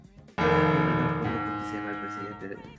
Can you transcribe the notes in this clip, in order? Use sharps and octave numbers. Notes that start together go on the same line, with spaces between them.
F1 D#2 D#3
G#2